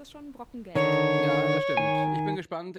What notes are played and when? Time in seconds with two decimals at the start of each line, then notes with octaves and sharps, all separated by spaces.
0.75 D3 D#3 C#5
1.77 D#3 G#5